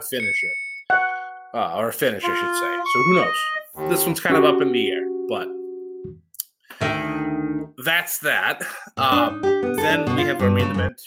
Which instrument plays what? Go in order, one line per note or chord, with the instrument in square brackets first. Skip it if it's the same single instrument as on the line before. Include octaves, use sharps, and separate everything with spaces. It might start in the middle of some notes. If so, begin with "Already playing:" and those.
[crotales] C#7
[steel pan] F#5
[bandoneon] F4
C#6
D#5
D#2
[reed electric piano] C#4 F#4 G4
[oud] D2 D#3 E5
[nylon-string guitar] A#2
D4
D#4
G4
B3
A4
D4
B2
F4
G2
C#3
F#2